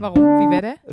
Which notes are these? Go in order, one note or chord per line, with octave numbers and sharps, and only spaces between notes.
D4